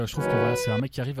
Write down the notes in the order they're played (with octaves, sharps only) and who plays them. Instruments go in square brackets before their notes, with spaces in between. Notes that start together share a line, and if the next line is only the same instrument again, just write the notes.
[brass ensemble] F#1 F#2 D#3 F#3 C#4 B4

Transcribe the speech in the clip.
euh, je trouve que voilà, c'est un mec qui arrive.